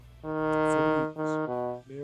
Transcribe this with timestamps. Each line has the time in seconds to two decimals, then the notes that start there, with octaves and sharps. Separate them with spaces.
0.25 D#3
1.17 D#3
1.48 B2